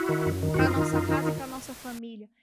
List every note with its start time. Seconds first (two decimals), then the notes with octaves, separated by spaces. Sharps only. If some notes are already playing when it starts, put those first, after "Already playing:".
Already playing: E4 F#4
0.09 D#3
0.26 F#2
0.43 D#3
0.54 F#4
0.59 F#2 D#4 F4
0.76 D#3
0.93 F#2
1.09 D#3